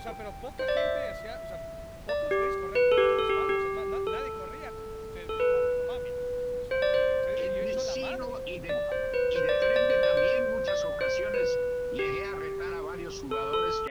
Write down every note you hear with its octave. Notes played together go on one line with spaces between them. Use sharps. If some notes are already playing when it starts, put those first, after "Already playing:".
Already playing: G5
C5
D5
E5
D5
G4
B4
A4
G4
A4
G4
G4
A4
A4
B4
C5
D5
C5
D5
C5
B4
C5
D5
C5
D5
C5
D5
C5
D5
C5
B4
G4
A4
A4